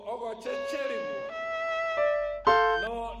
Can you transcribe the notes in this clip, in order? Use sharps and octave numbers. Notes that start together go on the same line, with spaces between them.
C#5
E5
D5
A4 F5 C6 G6